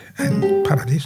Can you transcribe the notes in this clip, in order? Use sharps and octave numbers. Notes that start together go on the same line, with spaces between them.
C#4
G#3
G4